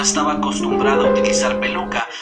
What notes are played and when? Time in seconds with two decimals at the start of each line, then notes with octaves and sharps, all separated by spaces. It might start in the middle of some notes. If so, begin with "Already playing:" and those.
Already playing: G#3 G4
0.16 D4 D#4
0.37 G#3
0.60 G#3 F4
0.71 G4
0.82 G#3 G#4
0.93 B4
1.04 G#3 C5